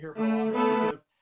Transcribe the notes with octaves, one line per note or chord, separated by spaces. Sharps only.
A3
A3 B3 A4